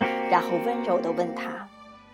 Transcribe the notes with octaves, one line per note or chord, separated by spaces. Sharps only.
A#3 C4 F#4 G4 A#4